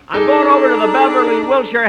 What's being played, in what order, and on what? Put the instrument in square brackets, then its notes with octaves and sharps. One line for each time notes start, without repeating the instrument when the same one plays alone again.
[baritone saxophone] D4 [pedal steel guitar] D#4 [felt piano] G#4 [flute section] A4 A#5 D6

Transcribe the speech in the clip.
I'm going over to the Beverly Wilshire